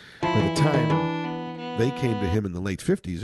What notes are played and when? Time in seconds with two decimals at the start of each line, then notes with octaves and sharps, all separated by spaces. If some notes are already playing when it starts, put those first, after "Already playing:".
0.22 F3 E4
0.40 E3
0.56 E3 E4
0.74 D#3
0.90 E3 D4
1.24 B3
1.58 B3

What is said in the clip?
by the time they came to him in the late 50s.